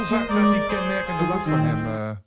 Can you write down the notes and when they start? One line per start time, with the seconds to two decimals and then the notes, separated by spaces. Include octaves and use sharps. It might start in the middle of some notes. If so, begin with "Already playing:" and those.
Already playing: C5 D#5
0.09 A#3
0.28 G#3 A#4 D5
0.67 G#4 C5
1.06 F4 G#4
1.19 F3
1.32 G3
1.45 D#3 C4